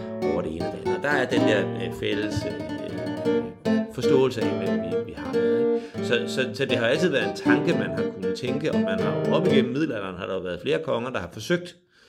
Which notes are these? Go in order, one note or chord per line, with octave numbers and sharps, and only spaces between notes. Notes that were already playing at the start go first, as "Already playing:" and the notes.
Already playing: A2 F#3
D4 F#4
D#4 G4
F#4 A4
D4 F#4
D4
A#2 G3 C4 D#4
D4
D#4
D4
D#4
D4
D#4
D4
D#4
A#2 F#3 D4
D#4
D4
D#4
A#3 D4
A3 C4
A#3 D4
A2 G3 A#3 D4
A3 C4
A#3
D4
C4
A#3 D4
A2 G3
C4 D#4
D#4 G4
D#4 G4
C3 D#3 G3 D4 F#4
A3 C4
A#3 D4
A#3 D4
A3 C4
A3
C3 D#3 G3 A3
A3
A#3
A3 C4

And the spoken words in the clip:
over det ene og det andet. Og der er den der øh, fælles øh, øh, forståelse af, hvem vi, vi har været. Ikke? Så, så, så det har altid været en tanke, man har kunnet tænke, og man har jo op igennem middelalderen, har der været flere konger, der har forsøgt